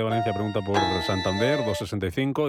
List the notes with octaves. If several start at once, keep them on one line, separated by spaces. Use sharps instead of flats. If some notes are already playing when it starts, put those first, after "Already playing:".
F5 A#5
D#3 E4 G#5 A5 B6
D5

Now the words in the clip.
de Valencia, pregunta por Santander, 265,